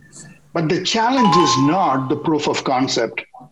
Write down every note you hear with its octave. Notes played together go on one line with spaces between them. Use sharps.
B5
G#5
C6
A5
C6